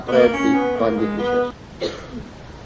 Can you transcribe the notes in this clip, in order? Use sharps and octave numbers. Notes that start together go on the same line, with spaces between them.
B3
A#3
C#4
B3
A#3
G#3
B3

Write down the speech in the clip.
προέρθει ο Αντίχριστος.